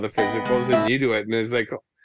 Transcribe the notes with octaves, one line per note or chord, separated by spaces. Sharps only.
B3 D#5 G5
G#3
B2 E5